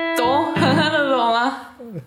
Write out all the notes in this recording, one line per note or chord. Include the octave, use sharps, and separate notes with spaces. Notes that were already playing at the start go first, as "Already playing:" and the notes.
Already playing: E4
A2 E3 G3